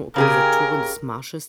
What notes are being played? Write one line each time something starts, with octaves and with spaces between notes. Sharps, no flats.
C#3 G4 G#4 A#4